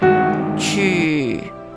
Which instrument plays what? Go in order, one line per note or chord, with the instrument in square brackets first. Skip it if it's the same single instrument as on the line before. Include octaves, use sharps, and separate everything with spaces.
[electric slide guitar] G2 D#3 G#3 [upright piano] F#4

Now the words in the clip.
去